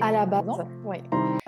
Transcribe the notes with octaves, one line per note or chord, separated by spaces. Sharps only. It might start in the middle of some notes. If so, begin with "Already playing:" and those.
Already playing: C3 F3 A3 F4
C3 D#3 G3 C4 E4 A#5 C6